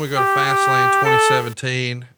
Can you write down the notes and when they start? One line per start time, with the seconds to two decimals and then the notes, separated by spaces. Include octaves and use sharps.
0.16 G4
0.46 G4
1.05 A4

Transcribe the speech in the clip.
we go to Fastlane 2017.